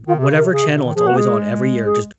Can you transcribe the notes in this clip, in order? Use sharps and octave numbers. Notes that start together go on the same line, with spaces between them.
D#3 F4
C3 G#4
C#3
A#4
C3
C#3 G#4
C3
C3
D#3
F3 G#4
A#3 F#4
G#3 G#4
G#4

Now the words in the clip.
whatever channel it's always on every year, just